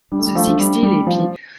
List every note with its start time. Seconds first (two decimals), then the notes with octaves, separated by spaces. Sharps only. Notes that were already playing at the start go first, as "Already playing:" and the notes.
0.12 G3 D4
0.19 A3
0.26 G3
0.35 F3 A3
0.47 D4
0.59 G3
0.83 G3 A3
1.06 F3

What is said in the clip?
ce sixtile et puis